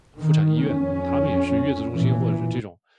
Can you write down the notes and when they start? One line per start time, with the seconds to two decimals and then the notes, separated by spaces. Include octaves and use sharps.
0.17 D#3
0.64 F2 C#4
1.93 A#2 E3